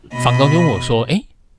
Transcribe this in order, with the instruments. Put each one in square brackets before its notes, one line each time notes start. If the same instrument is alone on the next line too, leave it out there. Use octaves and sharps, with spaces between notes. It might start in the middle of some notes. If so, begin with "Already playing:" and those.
[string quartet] B2 D#5 B5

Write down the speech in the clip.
房东就问我说：“哎，